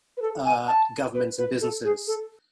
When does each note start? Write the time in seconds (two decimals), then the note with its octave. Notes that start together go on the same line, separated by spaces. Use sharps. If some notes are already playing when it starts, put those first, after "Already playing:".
0.17 B4
0.22 A4
0.45 G#5
0.68 A5
1.15 B4
1.38 B4
1.61 A4
1.84 G#4
2.07 A4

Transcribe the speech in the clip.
uh, governments and businesses